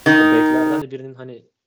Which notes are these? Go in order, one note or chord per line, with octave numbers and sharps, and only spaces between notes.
D#3